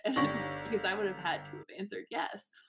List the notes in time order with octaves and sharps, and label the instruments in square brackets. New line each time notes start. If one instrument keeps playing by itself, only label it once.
[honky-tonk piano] G1 A#6 [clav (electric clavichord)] D4 G4 [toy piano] D#4 C#6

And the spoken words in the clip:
And because I would have had to have answered yes.